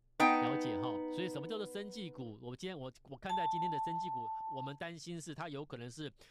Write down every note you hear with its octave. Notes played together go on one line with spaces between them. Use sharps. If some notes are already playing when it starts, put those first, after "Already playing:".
B3 D#4 G5
A5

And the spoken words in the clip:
了解哈？所以什么叫做生技股？我今天我我看待今天的生技股，我们担心是它有可能是